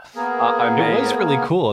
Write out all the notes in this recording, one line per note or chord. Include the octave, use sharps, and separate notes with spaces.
A#3 B3 G#4 A#4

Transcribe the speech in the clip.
I, I may. It was really cool.